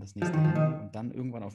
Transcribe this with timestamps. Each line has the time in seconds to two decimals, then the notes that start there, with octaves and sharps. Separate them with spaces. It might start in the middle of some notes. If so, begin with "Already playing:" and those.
0.22 F3
0.33 D#3
0.44 F3
0.55 D#3